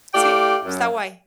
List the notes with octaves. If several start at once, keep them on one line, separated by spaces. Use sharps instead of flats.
A3 E4 G4 D5 F5 G5
F#2